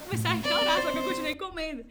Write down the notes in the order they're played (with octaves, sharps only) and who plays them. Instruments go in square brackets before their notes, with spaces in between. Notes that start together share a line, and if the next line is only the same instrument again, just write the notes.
[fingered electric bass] A2
A3
[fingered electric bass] C4 [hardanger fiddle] D5
[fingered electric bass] C4
[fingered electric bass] C4 [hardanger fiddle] C5
[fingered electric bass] C4
C4